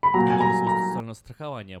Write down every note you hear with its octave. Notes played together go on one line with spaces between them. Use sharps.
B5
A#2 F#3 A#5
G#5
A#5
A#5